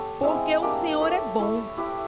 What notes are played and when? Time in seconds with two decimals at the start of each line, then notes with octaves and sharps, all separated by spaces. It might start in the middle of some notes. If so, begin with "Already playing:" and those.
Already playing: B3 G4 A4 C#5
0.23 G#3 C4 E4
0.62 A#3 D4 G4 A#4
1.00 E4 A4 C#5 E5
1.39 E4 A4 C#5
1.78 E4 G4 B4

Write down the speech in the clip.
Porque o Senhor é bom,